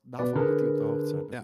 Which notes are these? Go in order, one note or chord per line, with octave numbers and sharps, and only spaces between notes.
B2 B4 D5
D3 G#4 A#4 B4